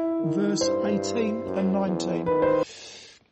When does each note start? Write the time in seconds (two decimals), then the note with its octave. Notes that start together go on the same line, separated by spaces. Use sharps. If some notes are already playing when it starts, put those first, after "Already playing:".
Already playing: E4
0.20 D#3
0.61 G2 C5
1.44 F#2
1.85 E2
2.26 D#3 B4
2.42 C5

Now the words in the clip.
verse 18 and 19.